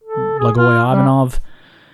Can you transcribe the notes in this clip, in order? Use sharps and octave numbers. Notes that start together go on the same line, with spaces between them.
A4
G#4
F4
G3